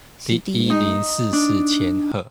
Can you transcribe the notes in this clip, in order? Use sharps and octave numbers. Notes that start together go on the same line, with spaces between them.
D#4
D4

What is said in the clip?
伫一零四四千赫。